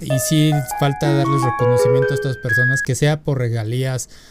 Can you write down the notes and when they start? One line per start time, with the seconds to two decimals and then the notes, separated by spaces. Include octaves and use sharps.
0.10 D#5
0.52 F#5
0.71 G#5
1.04 E4
1.25 C#6
1.42 G#5
1.60 B4
1.79 G#4
2.02 G6
2.49 G#6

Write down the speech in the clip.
Y sí falta darles reconocimiento a estas personas, que sea por regalías,